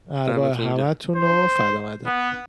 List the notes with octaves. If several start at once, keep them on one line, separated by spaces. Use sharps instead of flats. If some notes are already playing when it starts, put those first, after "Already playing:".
C5
B3